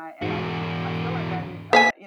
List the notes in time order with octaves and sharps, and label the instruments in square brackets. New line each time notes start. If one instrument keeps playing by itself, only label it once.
[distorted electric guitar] E2 F#4 [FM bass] G#2
[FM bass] A#3 [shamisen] C5 F5 G#5 [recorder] B6